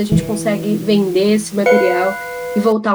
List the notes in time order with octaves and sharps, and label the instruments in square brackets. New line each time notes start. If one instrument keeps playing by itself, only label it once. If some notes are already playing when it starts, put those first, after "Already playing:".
[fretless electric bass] E3
[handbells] B4 F5 C#7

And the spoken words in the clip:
a gente consegue vender esse material e voltar